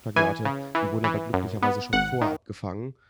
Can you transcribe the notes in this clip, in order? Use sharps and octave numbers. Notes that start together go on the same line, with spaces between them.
E3 G#5
C#3
E3
E3
F#2
B3
G#1 F#5
D#3